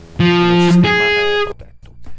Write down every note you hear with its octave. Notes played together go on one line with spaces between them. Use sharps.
F3
G#4